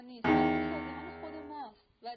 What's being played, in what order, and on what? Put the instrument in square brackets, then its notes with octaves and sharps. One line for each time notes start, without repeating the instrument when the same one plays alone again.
[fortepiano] E2 D#3